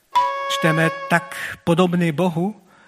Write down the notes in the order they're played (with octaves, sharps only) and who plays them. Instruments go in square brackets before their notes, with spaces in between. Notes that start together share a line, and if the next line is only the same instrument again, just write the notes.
[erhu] C#5 [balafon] B5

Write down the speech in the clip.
čteme, tak podobný Bohu,